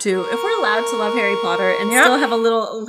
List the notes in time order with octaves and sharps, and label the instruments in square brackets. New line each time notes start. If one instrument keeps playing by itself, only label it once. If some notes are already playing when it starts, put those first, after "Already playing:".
[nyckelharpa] A#4 C#6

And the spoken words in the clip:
to. If we're allowed to love Harry Potter and Yeah. still have a little